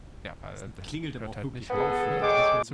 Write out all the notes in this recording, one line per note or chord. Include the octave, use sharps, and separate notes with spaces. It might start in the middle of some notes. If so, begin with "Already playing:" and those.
B3 G#4 A4
G#3 C#5 G5 D6